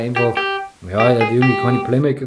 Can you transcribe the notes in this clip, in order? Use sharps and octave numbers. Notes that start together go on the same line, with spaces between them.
G4
G4
G4
G#4
G4